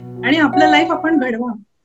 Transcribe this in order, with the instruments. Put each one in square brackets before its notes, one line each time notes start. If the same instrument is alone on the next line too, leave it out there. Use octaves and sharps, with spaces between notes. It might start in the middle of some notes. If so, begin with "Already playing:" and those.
Already playing: [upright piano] B2 F#3
F#3
[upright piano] F#4 [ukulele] F#5